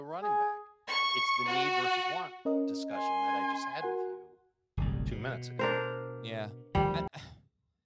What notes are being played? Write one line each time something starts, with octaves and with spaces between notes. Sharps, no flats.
G#4
C#6
F#4
C#4 A#4 D#5
G#5 C6
F#4 A#4 F#5
D1 G1 C2
B2
D4 A#4 C5
D2 D#3 F3 G3